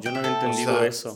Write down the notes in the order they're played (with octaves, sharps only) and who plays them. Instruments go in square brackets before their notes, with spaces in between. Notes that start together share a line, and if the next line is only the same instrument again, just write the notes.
[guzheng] G5
E5
A4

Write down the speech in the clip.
Yo no había O entendido sea, eso.